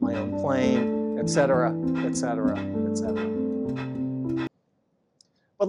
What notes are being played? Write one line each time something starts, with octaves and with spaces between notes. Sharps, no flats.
G2
D4
A3
D4
E3
E3
C4
C4
G2
A3
A3
C4
C3
C3
E4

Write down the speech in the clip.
my own plane, etc., etc., etc. But